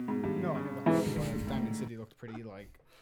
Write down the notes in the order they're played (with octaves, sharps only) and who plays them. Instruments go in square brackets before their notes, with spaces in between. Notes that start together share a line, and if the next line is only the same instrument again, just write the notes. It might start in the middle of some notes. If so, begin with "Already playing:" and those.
Already playing: [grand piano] B2
G#2
[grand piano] G2 [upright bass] D#3
[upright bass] C#3
[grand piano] G#2 [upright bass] E3
[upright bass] D3
D3
[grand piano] A2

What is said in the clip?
no, I mean the whole uh, Diamond City looked pretty like,